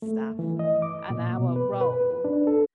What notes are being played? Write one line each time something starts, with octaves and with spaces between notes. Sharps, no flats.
A3
E3
D#5
D6
A#2
B2
B4
B4
D4
A4